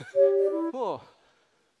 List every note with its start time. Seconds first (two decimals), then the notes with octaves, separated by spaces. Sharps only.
0.15 G4 C#5
0.39 D5
0.50 E4